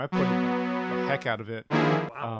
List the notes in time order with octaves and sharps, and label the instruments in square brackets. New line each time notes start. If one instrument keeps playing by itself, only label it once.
[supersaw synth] F#3 B3
D3 D#3 F3 A#3 E4 G#4